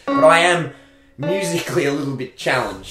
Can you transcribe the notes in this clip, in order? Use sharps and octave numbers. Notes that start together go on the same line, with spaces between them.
C#4
D4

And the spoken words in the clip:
But I am musically a little bit challenged.